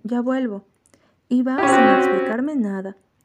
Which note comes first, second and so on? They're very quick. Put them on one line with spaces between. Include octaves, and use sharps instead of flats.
G4 C#4 C4 F#4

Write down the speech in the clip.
Ya vuelvo y va sin explicarme nada.